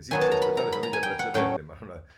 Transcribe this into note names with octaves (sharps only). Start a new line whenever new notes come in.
D#3 F#3 B3 G#5
A5
A#5
B5
A#5
B5
A#5
G#5
G5
F#5
A2 F#3 A3 C#4 G5